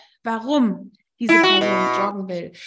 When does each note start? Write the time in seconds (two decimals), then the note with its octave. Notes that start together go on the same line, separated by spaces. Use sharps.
1.29 E4
1.43 F#4
1.61 B2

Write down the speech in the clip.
warum diese Person joggen will.